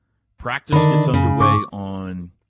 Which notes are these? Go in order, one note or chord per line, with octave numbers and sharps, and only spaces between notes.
D3 D#3 D4 B5
F#2 C#3
G#2 C#6 D6